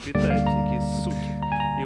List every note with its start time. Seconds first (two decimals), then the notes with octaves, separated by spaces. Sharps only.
0.15 D2 D3 G3 A#3 D5
0.30 F5
0.47 A#5
1.42 A#5
1.52 G#5
1.60 A#5